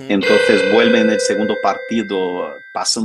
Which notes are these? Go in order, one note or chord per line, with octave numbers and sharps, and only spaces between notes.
B4 C5 G6 B6 C7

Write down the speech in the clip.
Entonces vuelven en el segundo partido, pasan